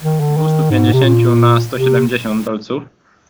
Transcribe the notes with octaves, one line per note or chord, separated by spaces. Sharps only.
D#3
D3
D#3
G#2
C3
A#2
C3